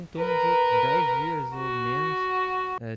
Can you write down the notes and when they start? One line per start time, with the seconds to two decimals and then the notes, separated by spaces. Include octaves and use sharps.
0.16 A#4 B4
1.55 F#4